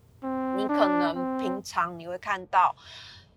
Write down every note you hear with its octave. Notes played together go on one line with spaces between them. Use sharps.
C4
D4
C4